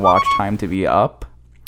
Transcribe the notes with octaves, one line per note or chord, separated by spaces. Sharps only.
D6
C#6
C#6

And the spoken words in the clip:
watch time to be up